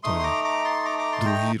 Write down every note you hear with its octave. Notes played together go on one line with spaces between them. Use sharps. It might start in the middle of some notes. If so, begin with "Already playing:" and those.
A3 D#4 C6 D#6
C6
A#5 D6
A#5 D6
A5 C6
A#5 D6
A#5 D6
A5 C6
G5 A#5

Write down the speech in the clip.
to je. Druhý